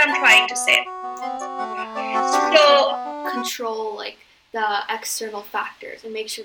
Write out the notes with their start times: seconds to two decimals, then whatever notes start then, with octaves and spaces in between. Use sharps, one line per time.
0.08 A5
0.12 F#4 B5
0.30 B3
0.49 B3
0.67 F#4
0.85 F#4
1.03 B3
1.22 C4 C6
1.41 F#4 D5
1.58 A3 F#5
1.77 A3 F#5
1.95 C4 D5
2.14 F#4 A4
2.32 D4 G4
2.50 F#4
2.69 B3
2.88 B3
3.05 D4
3.24 F#4
3.36 B4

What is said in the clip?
I'm trying to say? Yeah. trying so, to control like the external factors and make sure